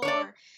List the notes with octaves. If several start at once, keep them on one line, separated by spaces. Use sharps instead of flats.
D4 C#5 D5